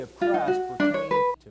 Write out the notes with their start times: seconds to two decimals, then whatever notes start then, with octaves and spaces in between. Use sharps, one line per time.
0.21 F4
0.34 D#4
0.48 F#4
0.80 D4
0.94 C#5
1.11 B4